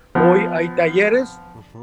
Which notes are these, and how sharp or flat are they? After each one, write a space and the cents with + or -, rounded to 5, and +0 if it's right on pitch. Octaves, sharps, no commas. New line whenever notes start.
F3 +0 B3 +25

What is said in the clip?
hoy hay talleres